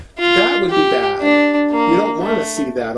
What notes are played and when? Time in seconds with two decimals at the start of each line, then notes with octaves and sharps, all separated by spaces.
0.18 F4
0.70 G4
1.20 D4
1.71 A#3
2.22 A3